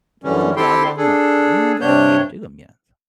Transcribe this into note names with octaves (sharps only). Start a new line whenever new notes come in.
F#2 D3 E3 G3 C#4
C4 E4 G4 A4 G5 C6
D4 G#4 A4
G2 C3 G3 D4 C#5 G6